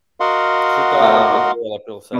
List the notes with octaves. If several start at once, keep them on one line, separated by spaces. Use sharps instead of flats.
F#4 A#4 D#5 F5 F#5 C6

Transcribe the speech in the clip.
Šitā arī uh, ir liela pilsēta.